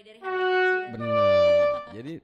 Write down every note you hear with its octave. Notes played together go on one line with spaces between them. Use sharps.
F#4
D5